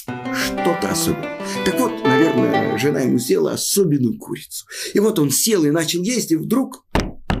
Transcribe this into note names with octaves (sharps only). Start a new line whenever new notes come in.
B2
C4
G3
D4 G4
G3
E3
F4
D4
G3
B2 B4
E4
A3
G4 A4
E4
A3
A2 G4